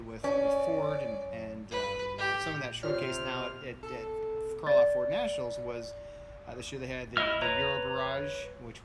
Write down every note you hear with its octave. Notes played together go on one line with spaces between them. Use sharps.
C#4 D5
B4
G4
C3 F4 C#5 D5 F6
A4
D5 A6
E4 D#5 E5 F6
B4 C#5 A#5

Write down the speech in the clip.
with, with Ford and and uh, some of that showcase now at, at, at Carlisle Ford Nationals was uh, this year they had the the Euro Garage, which